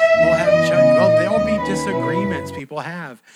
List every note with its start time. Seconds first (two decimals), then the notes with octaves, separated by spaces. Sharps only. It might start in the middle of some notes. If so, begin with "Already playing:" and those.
Already playing: E5
0.15 D#2 C#3 E3
0.44 F#2 E3 B3 D#5
0.73 C#3 E3 B3 D#5
1.02 A#2 A#3 D#4
1.32 D#2 C#3 G#3 B3 D#5
1.62 D#2 D#3 A#3 C#4 B4
1.91 B2 F#3 C#4 E4
2.20 F#2 C#3 F#3